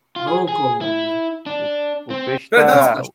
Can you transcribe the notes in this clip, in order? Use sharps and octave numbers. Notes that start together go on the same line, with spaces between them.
F4
G#4
G#4
E4
D4
C4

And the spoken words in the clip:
Ô, Colômbia. O, o peixe tá.